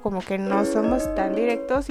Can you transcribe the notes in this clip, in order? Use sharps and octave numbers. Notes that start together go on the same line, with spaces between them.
B4
C#4 E4 G#4 C#5
C#5
D#4 D#5
D#4 D#5
C#4 E4 G#4 C#5
C#5
B4